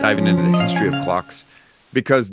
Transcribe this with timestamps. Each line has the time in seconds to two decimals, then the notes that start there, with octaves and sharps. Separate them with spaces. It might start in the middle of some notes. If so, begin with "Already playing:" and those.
Already playing: C#4
0.15 F3
0.38 F3
0.54 D#5
0.59 C#4 F5
0.76 G#5
0.82 C#3
0.93 F5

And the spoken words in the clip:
diving into the history of clocks because